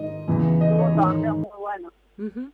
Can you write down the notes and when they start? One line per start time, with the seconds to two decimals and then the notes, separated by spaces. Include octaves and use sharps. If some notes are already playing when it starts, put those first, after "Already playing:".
Already playing: G#2 D#3 D#5
0.28 E2 C#3 E3
0.61 D#5
0.78 C#5
0.95 G#2 D#3